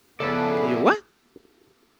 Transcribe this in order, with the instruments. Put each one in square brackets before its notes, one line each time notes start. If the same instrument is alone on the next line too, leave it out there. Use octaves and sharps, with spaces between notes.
[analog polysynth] C#3 B4 [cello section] F3 B3 [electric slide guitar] E4 G#4 D5 [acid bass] A4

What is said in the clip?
Y yo, ¿what?